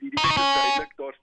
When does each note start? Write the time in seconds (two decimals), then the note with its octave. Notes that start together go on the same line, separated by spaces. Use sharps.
0.17 D#4
0.24 C#3
0.30 D#4
0.37 C#4